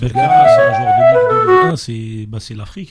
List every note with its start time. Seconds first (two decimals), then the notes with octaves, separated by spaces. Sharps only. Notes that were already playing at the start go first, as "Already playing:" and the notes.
0.15 G5
0.29 F#5
0.43 E5
0.57 C#5
0.71 G5
0.84 F#5
0.99 E5
1.13 B4
1.28 A4
1.46 F#4